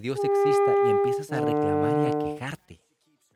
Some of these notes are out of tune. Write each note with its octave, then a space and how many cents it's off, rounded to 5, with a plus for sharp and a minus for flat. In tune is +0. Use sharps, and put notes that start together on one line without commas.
G4 +40
D3 +30